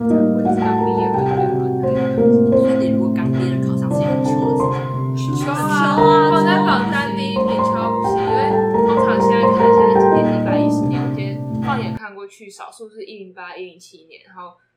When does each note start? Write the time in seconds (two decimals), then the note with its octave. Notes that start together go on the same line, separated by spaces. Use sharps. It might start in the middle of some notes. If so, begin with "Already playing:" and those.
Already playing: A2 A#3 A#4
0.10 G3 D#4 D#5
0.45 A2 F#4 F#5
0.62 A4 A5
0.79 G3 A#4 A#5
0.97 A4 A5
1.14 C3 G4 G5
1.31 G5
1.37 F#4 F#5
1.48 C3
1.83 A2 C4 C5
2.17 A2 A#3 A#4
2.52 A2 C4 C5
2.87 A2
3.21 C3
3.55 G3
3.91 D3 D4 D5
4.08 C4 C5
4.24 D3 A4 A5
4.42 A#4 A#5
4.60 C3 C5 C6
4.93 C3
5.28 D3
5.63 G3
5.97 D3 A#4 A#5
6.32 G3
6.67 A2
7.02 G3
7.36 A2 C5 C6
7.48 A#5
7.58 C5 C6
7.70 A3
7.82 A#4 A#5
8.04 A2 G4 G5
8.27 A4 A5
8.40 G3 G5
8.51 A4 A5
8.74 A2 A#4 A#5
8.97 C5 C6
9.08 G3
9.20 A#4 A#5
9.42 A2 C5 C6
9.60 A#4 A#5
9.77 G3 A4 A5
9.95 G4 G5
10.12 A#2 D#4 D#5
10.47 A3 D4 D5
10.81 C3
11.16 C3
11.50 A2